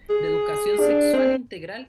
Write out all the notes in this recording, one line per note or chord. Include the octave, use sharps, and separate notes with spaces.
G#4
D4
C4